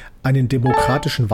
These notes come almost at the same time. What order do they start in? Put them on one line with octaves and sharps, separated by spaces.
G#5 A4 A5 D5